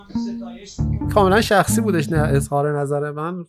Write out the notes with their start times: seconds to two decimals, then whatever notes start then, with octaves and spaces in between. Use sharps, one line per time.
0.15 A#3
0.79 G#1 D2 A2 D3
1.01 G1 C#2 D4
1.68 A2 G#3 A3
2.15 C#2 A2 C#3 A3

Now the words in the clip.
می‌کنیم کاملا شخصی بودش نه اظهار نظر من.